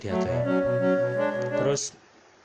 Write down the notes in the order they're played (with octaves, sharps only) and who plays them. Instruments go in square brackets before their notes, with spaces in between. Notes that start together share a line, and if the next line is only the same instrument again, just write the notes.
[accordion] F#3 A3
[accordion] B2 [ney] C#5
[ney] D5
[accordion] F#3 C#4 [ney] C#5
[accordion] B2
F#3 C#4
B2
G#3 D4
B2
G#3 D4